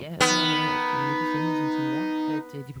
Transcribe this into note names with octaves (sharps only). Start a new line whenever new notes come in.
B3 D#4 G5